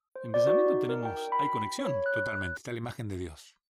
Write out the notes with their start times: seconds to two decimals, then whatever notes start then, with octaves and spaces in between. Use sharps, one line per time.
0.16 C5
0.34 D5
0.47 F#4
0.66 D#4
0.89 A#4
1.05 G5
1.32 B5
1.79 C#5
2.06 F#6